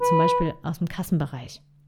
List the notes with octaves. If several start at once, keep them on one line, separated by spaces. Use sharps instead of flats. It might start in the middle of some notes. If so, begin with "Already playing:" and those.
Already playing: B4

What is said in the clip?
zum Beispiel aus dem Kassenbereich.